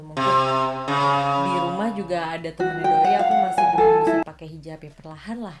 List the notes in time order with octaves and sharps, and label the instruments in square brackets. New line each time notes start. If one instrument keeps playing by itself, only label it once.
[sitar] C3
C#3
[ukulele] F#4
G5
F#5
F5
F#5
G#5
A4
E4